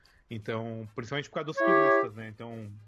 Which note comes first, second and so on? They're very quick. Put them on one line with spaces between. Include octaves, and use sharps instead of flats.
C#5 E4 G4